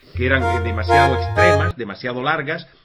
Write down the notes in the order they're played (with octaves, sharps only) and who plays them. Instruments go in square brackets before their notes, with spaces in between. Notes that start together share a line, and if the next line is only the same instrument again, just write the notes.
[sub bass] F2
[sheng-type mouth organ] F4 A#4 F5
F4 A#4 F5 G#5
[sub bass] G#2
[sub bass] F#2 [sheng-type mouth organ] G#4 D#5 G#5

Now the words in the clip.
que eran eh, demasiado extremas, demasiado largas,